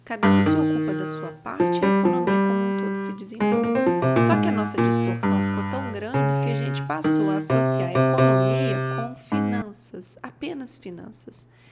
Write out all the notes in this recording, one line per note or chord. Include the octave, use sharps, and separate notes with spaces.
G2
D#3
F3
G3
F3
G3
G#3
A#3
A#3
C4
F3
C3
A#2
G#2
A#2
G2
C#3
D#3
C3
C3
C3
G#2